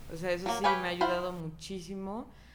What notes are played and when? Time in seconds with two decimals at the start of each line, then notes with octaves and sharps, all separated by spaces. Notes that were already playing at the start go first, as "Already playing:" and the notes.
0.46 F#3 A#3
0.64 G4 B4 C#5 F5 G#5
1.01 E4 C5 F5 F#5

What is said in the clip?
O sea, eso sí me ha ayudado muchísimo